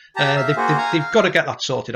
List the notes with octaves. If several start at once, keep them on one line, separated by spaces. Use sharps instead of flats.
G4 A5 A#5
E5 F5
A#3 F#4 G#4 C5
F5 G#5 A#5
F5